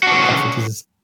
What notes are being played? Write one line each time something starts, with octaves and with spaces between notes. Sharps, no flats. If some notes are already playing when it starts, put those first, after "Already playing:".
C#3 E3 D4 F#4